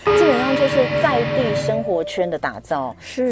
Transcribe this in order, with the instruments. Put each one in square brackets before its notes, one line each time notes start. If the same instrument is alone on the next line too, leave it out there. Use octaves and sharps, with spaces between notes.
[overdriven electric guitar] D#2 C#3 [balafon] G#4 [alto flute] D5